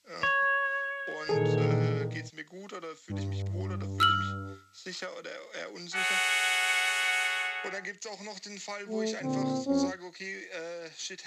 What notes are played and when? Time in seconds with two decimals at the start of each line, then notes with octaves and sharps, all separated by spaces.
0.23 C#5
1.29 A#2 D#3 E3 G#4 A4
3.09 G2
4.00 E6 F6 F#7
5.95 F#4 G#4 A4 C#5 F#5
8.87 A3
9.22 A#2 D3 C4
9.65 F2 C4 C#4